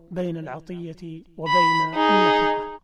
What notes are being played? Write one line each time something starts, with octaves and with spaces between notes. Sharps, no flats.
B5
D#4 G#4